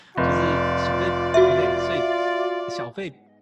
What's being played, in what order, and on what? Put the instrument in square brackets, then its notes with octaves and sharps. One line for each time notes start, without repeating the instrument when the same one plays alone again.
[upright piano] F1 [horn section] F4 D5
[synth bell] F#4 E5